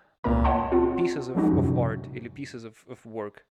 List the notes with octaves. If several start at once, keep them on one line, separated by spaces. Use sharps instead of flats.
C#2 A#2 A#3 A#4 A#5
C#5 D#5 F#5 G5 A5 C6
C4 F4 F#5
F3 G3 G#3 C#4 D#4 F#4
F#2 A2 C3